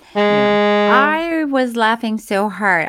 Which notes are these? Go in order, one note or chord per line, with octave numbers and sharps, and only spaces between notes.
G#3